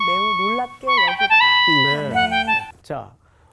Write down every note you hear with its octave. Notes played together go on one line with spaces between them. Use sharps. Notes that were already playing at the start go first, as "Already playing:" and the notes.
Already playing: C#6
C#6
B5
G5
G5
A5
B5
F#5
G5
A5